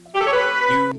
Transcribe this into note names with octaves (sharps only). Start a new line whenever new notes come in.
G4
A4
C#5
B4